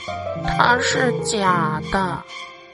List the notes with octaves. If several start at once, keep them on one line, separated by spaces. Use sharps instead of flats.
F#2 D#5 F5
D5 E5
C#3 E3
F5 G5
F#2 B4 C#5
A#4 C5
C#3 E3 A4 B4
A4 B4
E2 G#4 A#4
C#3 E3 G#3
E2
C#3